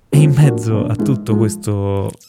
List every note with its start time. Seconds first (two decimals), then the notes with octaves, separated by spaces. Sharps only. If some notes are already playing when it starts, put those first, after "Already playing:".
0.12 F2 C#3 F3 G#3 C4
0.42 F3 A#3 D4 F#4 A#4
0.70 B2 F#3 A#3 D4
0.99 G#2 E3 G#3
1.28 G#2 F3 G#3